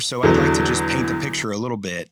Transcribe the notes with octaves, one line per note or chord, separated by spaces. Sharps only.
E2 D3 F#3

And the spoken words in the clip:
So I'd like to just paint the picture a little bit.